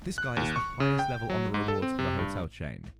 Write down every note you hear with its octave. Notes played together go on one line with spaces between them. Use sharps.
F#6
D#2
C#6
C#3
G5
F#3
G#2
A4
C4
C3
G2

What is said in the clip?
This guy is the highest level on the rewards for the hotel chain.